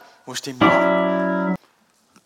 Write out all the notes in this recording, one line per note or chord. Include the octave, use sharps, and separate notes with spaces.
F#3 C#4 E4 D5